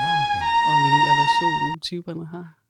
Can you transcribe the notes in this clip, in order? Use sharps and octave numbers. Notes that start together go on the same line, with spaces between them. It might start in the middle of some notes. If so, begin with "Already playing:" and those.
Already playing: G#5
A#5